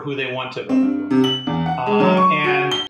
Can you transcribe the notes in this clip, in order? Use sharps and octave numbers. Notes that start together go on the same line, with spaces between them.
C4
G2
C3
F#7
E2
F#5
G#3
F#3
C#6
F#4
G7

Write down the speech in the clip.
who they want to vote for. Um, and